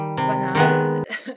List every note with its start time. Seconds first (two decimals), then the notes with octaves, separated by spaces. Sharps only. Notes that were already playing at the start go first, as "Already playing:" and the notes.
Already playing: D#3 G3
0.17 C3
0.55 D#3 G#3 B3